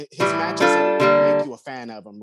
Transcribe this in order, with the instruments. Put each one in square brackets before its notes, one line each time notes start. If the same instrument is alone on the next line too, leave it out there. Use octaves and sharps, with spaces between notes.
[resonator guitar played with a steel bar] A2 E3 G3
G3 D4 F4 A4
D3 G3 A#3